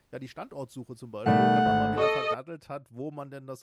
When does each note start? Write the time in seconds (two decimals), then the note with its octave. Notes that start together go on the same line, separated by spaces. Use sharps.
1.26 B2 D#3 G3 A3 F#5
1.65 G#1
1.98 A4 D#5 C#6